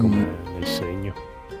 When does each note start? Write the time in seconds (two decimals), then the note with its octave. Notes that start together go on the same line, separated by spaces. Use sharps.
0.12 E2 B2 A#3 D#4
0.62 E3 A#3 C#4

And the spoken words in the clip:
come nel segno.